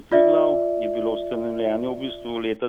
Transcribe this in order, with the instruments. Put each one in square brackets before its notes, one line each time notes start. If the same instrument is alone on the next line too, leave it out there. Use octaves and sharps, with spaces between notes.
[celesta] F4 D5 E5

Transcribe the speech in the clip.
Triglav je bilo ustanovljeno v bistvu leta